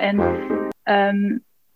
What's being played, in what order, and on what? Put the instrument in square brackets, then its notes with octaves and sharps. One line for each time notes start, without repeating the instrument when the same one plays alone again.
[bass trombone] F2 [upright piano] G#3 C4 D#4 G4
[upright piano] G#3 C4 D#4 G4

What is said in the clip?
En, um,